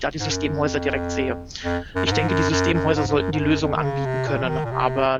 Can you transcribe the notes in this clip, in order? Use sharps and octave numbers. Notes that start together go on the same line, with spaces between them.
G#2
F#2
F2
F2
F#2
F#2
G#2
F#2
F#2
F#2
G#2
G#2
F#2
G#2
F#2
F2
D#3
C#3
C3
A#2
F3
D#3
A#2
C3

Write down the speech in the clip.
da die Systemhäuser direkt sehe. Ich denke, die Systemhäuser sollten die Lösung anbieten können, aber